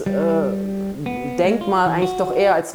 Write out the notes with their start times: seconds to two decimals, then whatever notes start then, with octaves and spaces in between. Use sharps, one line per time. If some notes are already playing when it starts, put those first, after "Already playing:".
0.06 G3
1.06 B3
1.45 G#3
1.61 F4
1.86 E3
2.02 F#4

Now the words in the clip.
äh, Denkmal eigentlich doch eher als